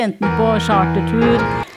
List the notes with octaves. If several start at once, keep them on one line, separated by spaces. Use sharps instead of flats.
E2 E3 A#4
E2 E3
C2 A#2 F3 G#4
A#4